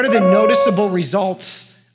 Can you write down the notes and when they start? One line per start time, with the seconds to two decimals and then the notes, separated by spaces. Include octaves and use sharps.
0.08 C#5
0.15 F5
0.21 C#5